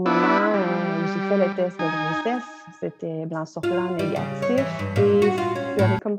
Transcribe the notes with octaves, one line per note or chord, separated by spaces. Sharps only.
B3 D4 E4
G3
D#4 G#5
F4
G3
C#3
C#5
E3
G2
A#2
F#4
F4
C#4
A2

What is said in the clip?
moment euh, où j'ai fait le test de grossesse, c'était blanc sur blanc négatif. Et ça m'avait comme